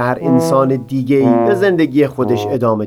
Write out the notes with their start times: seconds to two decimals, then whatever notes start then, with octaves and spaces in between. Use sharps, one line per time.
0.22 E3
1.21 A#2
2.20 G#2